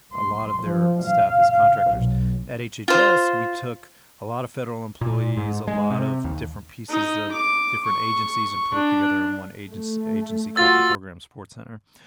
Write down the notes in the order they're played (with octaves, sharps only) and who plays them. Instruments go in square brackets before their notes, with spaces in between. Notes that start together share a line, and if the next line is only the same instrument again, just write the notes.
[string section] C6
F3
F5
B1
[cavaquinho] F4 C5
[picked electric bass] A#2
G#2
G#3
C3
D#2
[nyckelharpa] D#4
D6
C#6
D4
[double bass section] A3
[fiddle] F4 F#4 [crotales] E6 A6